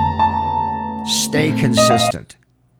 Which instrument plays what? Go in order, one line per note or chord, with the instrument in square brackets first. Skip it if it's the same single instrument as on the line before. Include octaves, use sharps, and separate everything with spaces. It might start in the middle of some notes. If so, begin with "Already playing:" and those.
Already playing: [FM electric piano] F2 D3 A3 [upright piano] A5 A#5
[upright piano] A5
[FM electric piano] A#2 A3 C4
[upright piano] D#5
F5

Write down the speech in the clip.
Stay consistent.